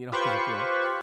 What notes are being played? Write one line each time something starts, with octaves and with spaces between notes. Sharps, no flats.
F4 G4 B4 C5 B5 C#6